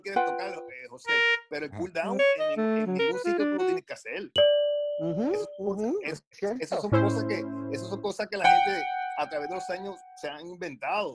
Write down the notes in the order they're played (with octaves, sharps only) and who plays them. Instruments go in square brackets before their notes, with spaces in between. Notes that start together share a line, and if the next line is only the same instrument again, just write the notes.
[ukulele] F4 B4 F#5 G5
[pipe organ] A#4
[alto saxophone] G3
C#5
D#5
A3
F#3
A#4
B4
F4
D4
F#4
[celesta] D5 F#7
[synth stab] A2 C#4 E4 C5
[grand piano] F#5 G5